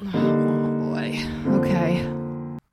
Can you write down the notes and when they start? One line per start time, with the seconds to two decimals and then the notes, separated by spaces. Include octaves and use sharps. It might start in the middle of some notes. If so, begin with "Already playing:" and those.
0.13 D3 G3 A#3 D#4
1.44 F2 D3 F3 A#3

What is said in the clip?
Oh boy. Okay.